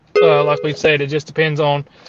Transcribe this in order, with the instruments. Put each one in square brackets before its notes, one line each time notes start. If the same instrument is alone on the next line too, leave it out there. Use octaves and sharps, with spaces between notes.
[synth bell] G#4 B4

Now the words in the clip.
uh, like we said, it just depends on